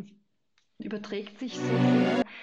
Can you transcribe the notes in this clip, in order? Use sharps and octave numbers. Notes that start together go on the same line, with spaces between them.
C3 F#3 B3 D4 F#4
B3 C#5 F5